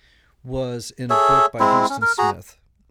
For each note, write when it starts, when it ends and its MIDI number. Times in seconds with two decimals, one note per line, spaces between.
1.10 1.46 68
1.10 1.46 69
1.10 1.46 73
1.10 1.46 76
1.60 1.86 56
1.60 1.86 60
1.60 1.86 64
1.90 1.97 61
2.02 2.12 70
2.18 2.30 66
2.18 2.30 68
2.18 2.30 82